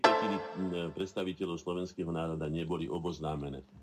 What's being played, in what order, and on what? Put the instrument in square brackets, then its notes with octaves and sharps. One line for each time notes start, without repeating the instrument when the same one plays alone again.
[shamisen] A3 C5 E5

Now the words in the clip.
petiny predstaviteľov slovenského národa neboli oboznámené.